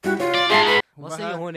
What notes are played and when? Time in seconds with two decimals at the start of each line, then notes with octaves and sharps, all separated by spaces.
0.04 G3 E4 F#4 G4
0.20 F4 C#5
0.35 D5
0.50 G#2 G#4 E5 F5 A5 C6
0.67 B4 B5